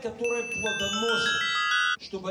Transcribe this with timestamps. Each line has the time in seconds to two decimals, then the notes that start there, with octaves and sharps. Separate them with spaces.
0.24 E7
0.52 E7
0.66 G6
0.80 F#7
0.93 E6
1.09 F6
1.26 G#6
1.41 B6
1.55 D#6
1.71 F#6